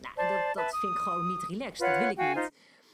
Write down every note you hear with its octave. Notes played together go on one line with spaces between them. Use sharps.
C5 D5 A5
B4 E5 A5
D#6
F4 B4 C#5 F#5
F#4 F5 G5 G#5
D#4 F4 C5